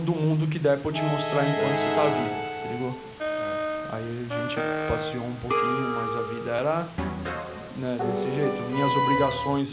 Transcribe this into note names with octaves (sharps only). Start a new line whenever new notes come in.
D#3 G#4 A4 D#5 E5
G#2 A4 F#5 A5
D#4
D4
D#3
G#4 A#4 D6
E2 F#3 G3 B3 C#4
F#4 A4 C5 C#5 D#5 F5
G3 B3 F#4 G#4 A4
D5
B4 B5
D#2 A#2